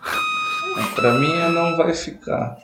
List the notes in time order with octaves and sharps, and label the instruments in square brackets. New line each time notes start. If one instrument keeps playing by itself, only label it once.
[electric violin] D#6
E6